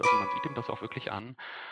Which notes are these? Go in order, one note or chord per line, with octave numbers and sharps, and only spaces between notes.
C#4 D#4 B4 D6